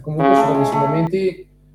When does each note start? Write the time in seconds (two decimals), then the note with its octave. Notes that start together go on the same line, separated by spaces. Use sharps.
0.19 C#3
0.37 A3
0.54 G#3
0.72 A3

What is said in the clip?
Comunque sono stati insegnamenti